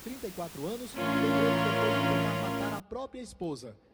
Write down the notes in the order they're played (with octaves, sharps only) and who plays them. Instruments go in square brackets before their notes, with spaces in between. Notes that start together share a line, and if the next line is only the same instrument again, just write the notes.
[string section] A2 E3 C#4 D4 F4 A#4